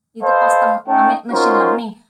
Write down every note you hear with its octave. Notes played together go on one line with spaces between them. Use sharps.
A4 B4 C5 D#5 F5
A3 C#4 D#4 C#5 G5 A5
C#4 D#4 F4 F#4 A#4 C5